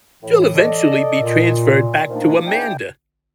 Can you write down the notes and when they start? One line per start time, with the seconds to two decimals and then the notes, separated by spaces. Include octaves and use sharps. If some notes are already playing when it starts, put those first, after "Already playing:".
0.22 A2 E3
0.55 A4 D5 D#5
1.20 A#2
2.08 D#3 F3 A3 A#3 D4 D#4
2.46 E4 G#4 D5 G5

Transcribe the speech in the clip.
she'll eventually be transferred back to Amanda.